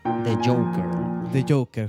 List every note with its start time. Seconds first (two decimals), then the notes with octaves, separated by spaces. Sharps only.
0.05 A#2 G5
0.29 A#2
0.40 G#5
0.52 F3
0.74 F3
0.97 A#2
1.20 A#2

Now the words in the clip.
de Joker. de Joker.